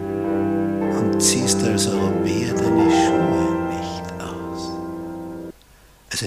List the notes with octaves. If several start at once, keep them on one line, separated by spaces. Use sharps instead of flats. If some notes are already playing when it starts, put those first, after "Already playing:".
Already playing: G2 E3 G3
G2 E3 G3
G2 E3 G3 A4 C5
G2 E3 G3
F2 E3 G3 F4 A4
F2 E3 G3 E4 G4
G4 A#4
F5 A5
E5 G5
F2 E3 G3 C5 E5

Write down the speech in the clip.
und ziehst als Europäer deine Schuhe nicht aus. Also